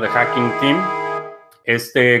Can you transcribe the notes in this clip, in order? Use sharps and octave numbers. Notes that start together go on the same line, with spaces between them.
D#3 E4 G#4